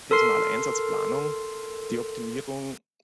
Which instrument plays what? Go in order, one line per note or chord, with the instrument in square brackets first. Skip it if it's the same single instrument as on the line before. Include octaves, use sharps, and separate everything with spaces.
[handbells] A4 A#4 C6 C7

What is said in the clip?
Personaleinsatzplanung, die Optimierung